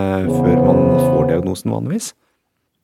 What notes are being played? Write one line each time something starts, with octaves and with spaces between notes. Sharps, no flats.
E2 C#3 B3 C5